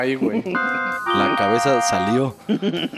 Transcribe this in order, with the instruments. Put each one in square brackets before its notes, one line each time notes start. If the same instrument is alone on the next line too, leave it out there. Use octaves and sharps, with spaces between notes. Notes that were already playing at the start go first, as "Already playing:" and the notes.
[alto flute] B3 [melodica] C5 F5 [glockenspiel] C6 D#6 F#6
[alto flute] F4 [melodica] G5 A#5 [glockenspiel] D6 D#6 G7
[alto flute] F5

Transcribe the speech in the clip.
ahí, güey. La cabeza salió.